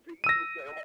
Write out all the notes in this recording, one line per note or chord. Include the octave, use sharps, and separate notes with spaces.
E6 A#6 D#7